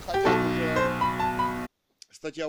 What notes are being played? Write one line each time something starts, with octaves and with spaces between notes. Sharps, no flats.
G4
B1 B2 A4
C5
B5
A5
B5